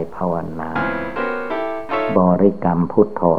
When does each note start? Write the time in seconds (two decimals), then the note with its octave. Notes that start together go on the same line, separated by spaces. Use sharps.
0.76 C#2 E3 B3 C4 G#5 F6
1.16 B3 C#4 F#4 G4 A#4 C5
1.50 E4 G4 A4
1.89 D#4 F4 A4 C#5 E5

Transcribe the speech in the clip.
ภาวนาบริกรรมพุทโธ